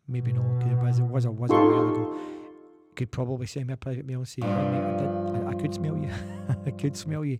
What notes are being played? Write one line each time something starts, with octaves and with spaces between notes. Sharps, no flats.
B2
D#4 F4 G4 A4 C6 C#6
G2 F3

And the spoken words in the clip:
Maybe no, because it was, it was, a, was a while ago. Could probably send me a private mail and say, hi mate, I did, I, I could smell you. I could smell you.